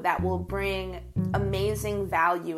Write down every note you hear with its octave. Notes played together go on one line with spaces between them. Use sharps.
F2
B1
G#2 D#3 F#3
D2 A2 C#3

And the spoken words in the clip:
that will bring amazing value